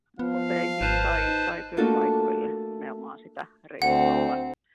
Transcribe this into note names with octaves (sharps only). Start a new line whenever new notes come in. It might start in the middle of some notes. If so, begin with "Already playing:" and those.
F3 B3 F5
G#1 B4 C5 A5
D#4
A3 A#3 D4 F4 F#4 A4
D2 C4 F#5